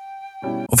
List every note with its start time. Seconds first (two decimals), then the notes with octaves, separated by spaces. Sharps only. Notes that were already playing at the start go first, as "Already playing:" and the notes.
Already playing: G5
0.42 B2 G3 C#4 E4